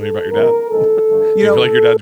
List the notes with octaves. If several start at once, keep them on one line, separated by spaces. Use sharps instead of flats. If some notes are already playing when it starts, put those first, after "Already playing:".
Already playing: A4
F#2 D#3 G#3 B3 A#4
A#1 G#2 F3 G#3 A4
G2 D3 F3 A3
F#2 D#3 F#3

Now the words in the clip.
me about your dad. You you know, feel like your dad's